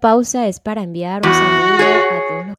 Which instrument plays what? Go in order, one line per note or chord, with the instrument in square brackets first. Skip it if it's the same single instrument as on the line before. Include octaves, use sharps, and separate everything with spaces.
[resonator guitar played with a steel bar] E2 [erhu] F#4
[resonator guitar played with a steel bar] G#4 C#5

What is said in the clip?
pausa es para enviar un saludo a todos los